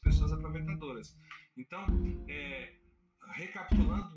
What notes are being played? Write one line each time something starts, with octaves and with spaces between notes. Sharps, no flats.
D#3
F3
G#3